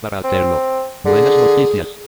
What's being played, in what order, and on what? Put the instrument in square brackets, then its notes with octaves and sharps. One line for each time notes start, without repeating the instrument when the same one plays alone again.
[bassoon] C4
[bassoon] D3 [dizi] G#4